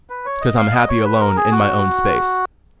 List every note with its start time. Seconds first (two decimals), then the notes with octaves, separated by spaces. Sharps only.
0.10 B4
0.26 C#5
0.41 D#5
0.57 F5
0.72 D#5
0.88 C#5
1.04 B4
1.20 A#4
1.37 G#4
1.52 F#4